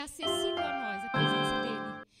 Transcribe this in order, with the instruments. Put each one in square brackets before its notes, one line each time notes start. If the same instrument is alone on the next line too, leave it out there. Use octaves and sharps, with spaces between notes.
[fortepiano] F4 G4 E5 [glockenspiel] G7
[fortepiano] F5 [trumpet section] G5 D6
[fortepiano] A2 D3 G3 [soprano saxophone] C5 [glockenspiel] E6 G#6 G7